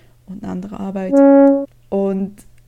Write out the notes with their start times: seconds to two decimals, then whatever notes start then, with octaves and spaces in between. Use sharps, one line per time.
1.11 C#4